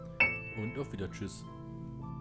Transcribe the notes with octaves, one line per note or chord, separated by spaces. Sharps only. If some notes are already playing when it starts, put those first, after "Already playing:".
C#7 E7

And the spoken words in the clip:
Und auf wieder Tschüss.